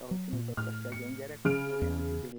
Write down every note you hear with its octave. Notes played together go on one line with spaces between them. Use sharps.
F#3
A#2
A2 F6
C#7
C#3 F6 D7
E2